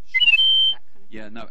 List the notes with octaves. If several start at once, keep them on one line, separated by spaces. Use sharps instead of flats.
C7
F#7
F7
E7
G7